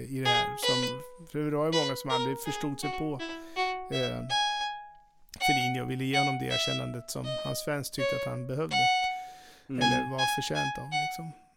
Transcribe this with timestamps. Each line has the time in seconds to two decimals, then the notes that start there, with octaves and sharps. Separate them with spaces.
0.25 G#4
0.62 B4
1.73 B4
2.09 A#4
2.46 G#4
2.83 F#4
3.20 E4
3.56 F#4
3.93 E5
4.30 G#5
5.40 F#5
6.13 F#5
6.50 E5
7.24 D#5
7.98 C#5
8.71 F#5
9.81 G#5
10.18 G#5
10.55 G#5
10.92 F#5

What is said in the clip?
i det här. Som, för det var ju många som aldrig förstod sig på eh, Fellini och ville ge honom det erkännandet som hans fans tyckte att han behövde. Mm. Eller var förtjänt av liksom.